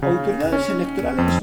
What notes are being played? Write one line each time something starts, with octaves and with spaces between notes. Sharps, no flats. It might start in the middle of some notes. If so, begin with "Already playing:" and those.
C#3
C#4
F2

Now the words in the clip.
autoridades electorales